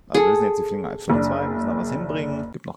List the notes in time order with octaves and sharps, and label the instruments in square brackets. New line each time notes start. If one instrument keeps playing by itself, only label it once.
[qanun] G#4 A4
[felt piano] F#1 D4